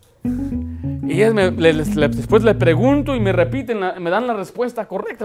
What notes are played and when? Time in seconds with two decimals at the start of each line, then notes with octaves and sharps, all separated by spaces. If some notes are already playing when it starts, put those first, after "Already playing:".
0.25 F#1 B3
0.39 C#4
0.52 E2 B3
0.84 C#3 C#4
1.03 C#4
1.13 C#3
1.42 F#2 A#3
1.57 B3
1.65 C#4
1.72 F#1 B3
1.86 G#3
2.00 A#1 A#3
2.29 A#1 B3
2.59 B2
2.89 E1
3.18 A#2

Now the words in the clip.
Y después le pregunto y me repiten, me dan la respuesta correcta.